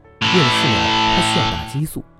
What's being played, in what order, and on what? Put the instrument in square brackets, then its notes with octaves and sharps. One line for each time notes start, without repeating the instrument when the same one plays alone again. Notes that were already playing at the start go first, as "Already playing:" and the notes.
[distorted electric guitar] A2 E3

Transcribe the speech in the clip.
为了治疗，她需要打激素，